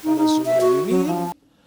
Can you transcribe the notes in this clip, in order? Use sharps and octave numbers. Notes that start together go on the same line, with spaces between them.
D#4
D#4
E5
F#4
F#3
F3